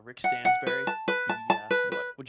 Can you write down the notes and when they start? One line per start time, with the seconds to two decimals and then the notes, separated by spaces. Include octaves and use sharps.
0.24 F#5
0.45 F#5
0.67 B4
0.87 A5
1.08 B4
1.29 A5
1.50 A5
1.71 B4
1.92 B4